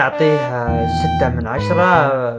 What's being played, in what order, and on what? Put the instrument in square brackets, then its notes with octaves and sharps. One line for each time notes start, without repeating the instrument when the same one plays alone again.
[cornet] D4
[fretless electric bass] E2 A#2 D#3 [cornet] G5
[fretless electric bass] G#2 [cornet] B4
[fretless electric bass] C3